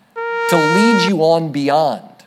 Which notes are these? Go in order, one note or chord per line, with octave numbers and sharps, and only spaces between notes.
A#4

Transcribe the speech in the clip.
to lead you on beyond